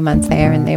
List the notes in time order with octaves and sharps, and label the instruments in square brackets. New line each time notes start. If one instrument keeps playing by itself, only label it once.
[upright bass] E2 [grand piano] D4
[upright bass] F2
G2
[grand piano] B2